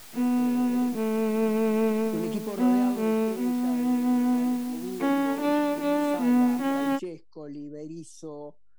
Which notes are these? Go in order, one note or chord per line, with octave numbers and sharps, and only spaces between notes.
B3
A3
B3
A3
B3
C#4
D4
D4
B3
C#4